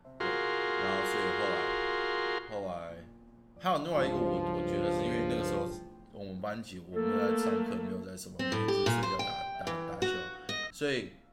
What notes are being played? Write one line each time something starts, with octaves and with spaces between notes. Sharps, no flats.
F4 F#4 G#4 A#4 C6
C#2 G2 F3
A3 A#3 A4
C4
A2
G4
A#2
C5
G5
E3
F#4
D#5